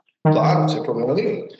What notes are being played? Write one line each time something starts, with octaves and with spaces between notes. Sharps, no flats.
D#3